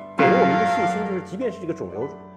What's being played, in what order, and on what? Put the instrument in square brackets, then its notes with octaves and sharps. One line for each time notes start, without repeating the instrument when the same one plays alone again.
[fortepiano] G2 A#2 [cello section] F#3 A4 A#4 [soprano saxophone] F5